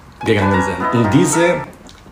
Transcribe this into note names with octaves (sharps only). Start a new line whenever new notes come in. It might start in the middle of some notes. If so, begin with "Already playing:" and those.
G#5
D4 B4 G#5
C#4 A5 A#5
B3 E4 D#5
D#4 F4 G4
A4 A#4 E5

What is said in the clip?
gegangen sind. Und diese